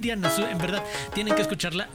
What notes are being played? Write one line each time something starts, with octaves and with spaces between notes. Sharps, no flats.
C#3 E4 E5
C#3
C#3
G#3
C#3
C#3
C#3 D#4 D#5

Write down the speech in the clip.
Diana. En verdad, tienen que escucharla.